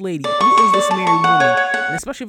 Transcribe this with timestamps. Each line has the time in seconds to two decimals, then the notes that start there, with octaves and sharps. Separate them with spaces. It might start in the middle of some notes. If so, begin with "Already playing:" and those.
0.24 D5
0.41 C#6
0.58 C#6
0.74 D5
0.91 A5
1.07 C#6
1.24 F#5
1.40 C#5
1.57 C#5
1.74 F#5